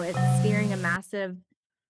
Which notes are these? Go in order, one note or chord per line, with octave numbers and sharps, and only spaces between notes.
C3 F#3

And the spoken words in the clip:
it's steering a massive